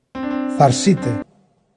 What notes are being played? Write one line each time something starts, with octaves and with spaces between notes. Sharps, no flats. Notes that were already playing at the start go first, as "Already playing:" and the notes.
C4
D4
C4
C4
D4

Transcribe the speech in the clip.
Θαρσείτε,